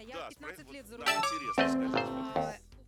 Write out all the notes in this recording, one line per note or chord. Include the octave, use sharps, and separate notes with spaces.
G4 D5 E5 A5 E6
C#5 D6
E2 A3 C4 D#5
G1 A#2 C5
D#2